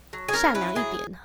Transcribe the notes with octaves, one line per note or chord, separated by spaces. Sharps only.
F#3
G#4
C#4 A#4
E4 B4
F#3 G#4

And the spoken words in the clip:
善良一点，